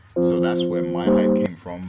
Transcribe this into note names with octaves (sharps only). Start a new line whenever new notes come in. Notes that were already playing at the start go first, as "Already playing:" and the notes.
F3 C4 F4 C5
G3 A#3 D#4 G4 C5